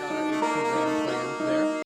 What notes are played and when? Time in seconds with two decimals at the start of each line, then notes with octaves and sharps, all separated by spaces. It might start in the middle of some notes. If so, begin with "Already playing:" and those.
Already playing: D4 F#4
0.10 D#4
0.32 A3
0.41 A#3 A#4
0.64 A#3
0.75 D#4
0.85 A3
1.06 A#3 F#4
1.40 D#4